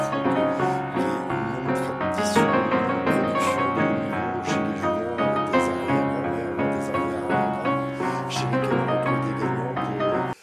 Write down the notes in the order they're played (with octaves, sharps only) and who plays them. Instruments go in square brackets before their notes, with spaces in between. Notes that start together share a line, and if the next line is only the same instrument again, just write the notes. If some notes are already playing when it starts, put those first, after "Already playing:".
Already playing: [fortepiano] C#2 C#3 D#4 D#5
C#4 C#5
C#3 F#3 C4
D#4 D#5
C#2 F#3 F#4
C#3 F#3 C4
C#2
C#3 F#3 C4
F#2 D#4
G#3 G#4
D#3 G#3 A#3 C#4 A#4
C#5
C4 C5
F#2 C4 C5
C#4 C#5
D#3 G#3 C4 C#4 C5
D#5
C#5
F#2
C5
C#4 C#5
D#3 G#3 C#4
F#2
D#3 G#3 C#4
F2 D#4 D#5
C#3 G#3 C#4 D#4 D#5
D#4 D#5
F2 C4 C5
C#3 G#3 C#4
F2
C#3 G#3 C#4
F2 C#4 C#5
C#3 F#3 G#3 C#4 F#4
C2 C#4 C#5
C3 F#3
C2
C4 C5
G#4
C3 F#3 A#3 A#4
D#4 D#5
C2 C#4 C#5
C3 F#3
C2 D#4 D#5
D#4 D#5
C3 F#3